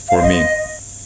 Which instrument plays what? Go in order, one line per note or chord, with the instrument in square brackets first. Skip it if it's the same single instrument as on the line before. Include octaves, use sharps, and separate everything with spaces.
[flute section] F5
C5
D#5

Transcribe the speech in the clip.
for me,